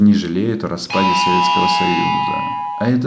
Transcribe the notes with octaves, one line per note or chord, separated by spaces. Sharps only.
G#5 B5